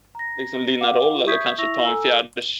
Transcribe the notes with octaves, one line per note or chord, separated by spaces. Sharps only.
A#5 A#6
F5 F#5 D6
F4
E5 C#6 D#6 G6 G#6 B6
E4 E5 C#6 E6 A#6 F7
A4 G#5 A#5 E6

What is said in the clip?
liksom, lina-roll eller kanske ta en fjärde